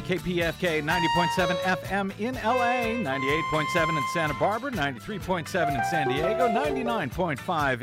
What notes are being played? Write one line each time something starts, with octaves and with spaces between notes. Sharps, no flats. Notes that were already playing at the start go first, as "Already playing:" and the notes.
A#5
C#5
C5
C6
F5
G5
G5
F#4
E5
F5
A4
G4
D5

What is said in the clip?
KPFK 90.7 FM in LA, 98.7 in Santa Barbara, 93.7 in San Diego, 99.5